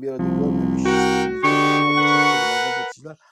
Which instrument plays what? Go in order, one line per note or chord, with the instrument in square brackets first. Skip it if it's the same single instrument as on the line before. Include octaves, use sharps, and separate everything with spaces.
[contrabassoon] C2 [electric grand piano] F3
[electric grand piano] F#4 [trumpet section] A#4 F#5 G5
[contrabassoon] D3 [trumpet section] G#3 B3 G4 [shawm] C#6
[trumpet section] A#4 B4 F#5